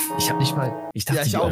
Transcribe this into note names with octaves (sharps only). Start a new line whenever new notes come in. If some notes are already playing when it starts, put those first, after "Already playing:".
Already playing: D#4
E2 C#3 E3
A2 E3 D#4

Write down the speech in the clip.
Ich habe nicht mal, ich dachte, ja, ich die auch.